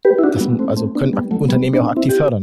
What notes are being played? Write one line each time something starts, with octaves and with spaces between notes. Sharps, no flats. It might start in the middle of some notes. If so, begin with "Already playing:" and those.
G4 B4
E4
D4 F#4
G3 B3
A3 C4
A3 C4
B3 D4
G3 B3
F#3 A3
G3 B3
B3 D4
C4 E4
G4